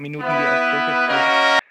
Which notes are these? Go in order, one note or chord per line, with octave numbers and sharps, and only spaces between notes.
B3 E4 B4 E5
A#3 C#4 F#4 A#4 D#5